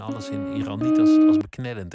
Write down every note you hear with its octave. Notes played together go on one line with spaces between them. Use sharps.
C#4
D#4